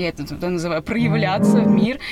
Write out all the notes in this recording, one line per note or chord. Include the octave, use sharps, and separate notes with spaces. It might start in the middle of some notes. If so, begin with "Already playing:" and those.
G2 D#3
D3 E3 G3 G#3 A#3 C4